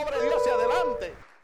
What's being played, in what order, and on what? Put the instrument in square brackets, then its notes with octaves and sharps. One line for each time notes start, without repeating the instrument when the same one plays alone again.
[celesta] A#4 D5 [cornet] B4